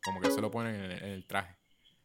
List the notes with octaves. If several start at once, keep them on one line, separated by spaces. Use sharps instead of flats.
A#5 G#6
C#4 G#4 B4